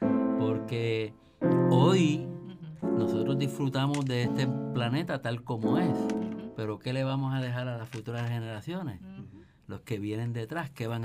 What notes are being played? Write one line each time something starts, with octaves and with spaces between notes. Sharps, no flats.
A2 A3 C4
C3 F3 C4 D#4
F#3 A3 C#4 F4
C#3 A3 C#4
A2 A3 C4 D#4 F#4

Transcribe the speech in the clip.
porque hoy nosotros disfrutamos de este planeta tal como es, Ujú. Pero ¿qué le vamos a dejar a las futuras generaciones? Los que vienen detrás, ¿qué van